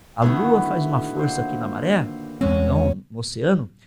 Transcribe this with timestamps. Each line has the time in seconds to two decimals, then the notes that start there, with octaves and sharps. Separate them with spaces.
0.22 D3 D#3 A3 B3 E4 F#4
1.15 A#2 C5
2.41 E2 G#3 C4 C#4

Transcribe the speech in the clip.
A lua faz uma força aqui na maré, então, no oceano,